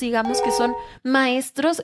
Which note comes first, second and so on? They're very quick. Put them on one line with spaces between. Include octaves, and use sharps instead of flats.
G5 G#4 B4 F#5 A#5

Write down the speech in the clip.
digamos que son maestros